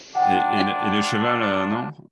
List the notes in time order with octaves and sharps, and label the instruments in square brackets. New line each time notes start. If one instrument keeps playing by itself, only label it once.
[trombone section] D#3 F3 D4 [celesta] F#5 G5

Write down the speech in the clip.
Et, le cheval, euh, non?